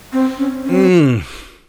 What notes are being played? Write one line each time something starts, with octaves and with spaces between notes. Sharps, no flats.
C4
C#4
C#4
C4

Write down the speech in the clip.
Mm,